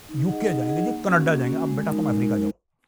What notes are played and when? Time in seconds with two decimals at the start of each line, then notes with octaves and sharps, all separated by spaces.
0.09 D#4
0.29 G#4 D#5 F#5
0.47 D#4
0.68 G#4 D#5 F#5
0.87 A#3
1.07 C#4 F#4
1.26 A#3
1.46 C#4 F#4
1.67 G#3
1.86 D#4 A#4
2.05 G#3
2.25 D#4 A#4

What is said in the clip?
यूके जाएँगे जी, कनाडा जाएँगे। अब बेटा तुम अफ्रीका जाओ।